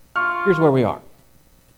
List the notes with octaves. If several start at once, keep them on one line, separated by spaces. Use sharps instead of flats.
F4 C#6 F6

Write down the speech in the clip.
Here's where we are.